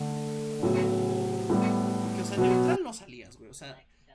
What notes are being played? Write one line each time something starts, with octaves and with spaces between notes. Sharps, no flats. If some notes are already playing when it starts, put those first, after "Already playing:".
Already playing: D3 A3
A2 F#3 B3
A2 G3 B3
B2 F#3 B3